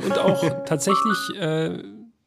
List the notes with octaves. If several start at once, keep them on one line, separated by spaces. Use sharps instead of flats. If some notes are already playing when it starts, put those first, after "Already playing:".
C#4
C#6 D6 E6
D#6 F#6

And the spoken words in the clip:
Und auch tatsächlich äh,